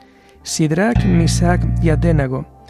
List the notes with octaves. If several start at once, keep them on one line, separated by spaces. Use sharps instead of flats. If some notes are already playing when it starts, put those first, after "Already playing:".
A#1 C3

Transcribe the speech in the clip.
Sidrach, Misac y Adénago,